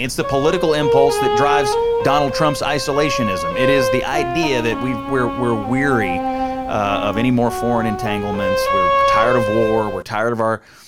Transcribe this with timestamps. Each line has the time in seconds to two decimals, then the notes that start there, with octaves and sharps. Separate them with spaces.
0.22 C#5
0.51 C5
0.81 A#4
1.11 G#4
1.72 A#4
2.03 C5
2.32 C5
2.63 C5
2.92 C#5
3.53 C5
4.13 F4
4.43 D#4
4.73 C#4
5.64 C4
6.85 C#4
7.45 F#4
8.05 G#4
8.36 C5
8.66 C#5
9.26 C5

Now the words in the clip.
It's the political impulse that drives Donald Trump's isolationism. It is the idea that we we're we're weary uh, of any more foreign entanglements. We're tired of war. We're tired of our